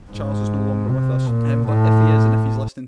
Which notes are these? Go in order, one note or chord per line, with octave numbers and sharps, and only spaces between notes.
G#2
C3
A#2
A2